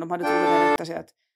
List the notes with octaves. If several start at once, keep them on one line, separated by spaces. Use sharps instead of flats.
D4 F4 A4 G5
A5